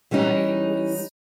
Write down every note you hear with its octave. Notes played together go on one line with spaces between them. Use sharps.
E3 G3 C#4 D#4